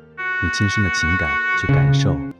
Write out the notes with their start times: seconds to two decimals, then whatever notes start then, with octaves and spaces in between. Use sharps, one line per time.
0.18 F#4
1.69 C#3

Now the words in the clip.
用亲身的情感去感受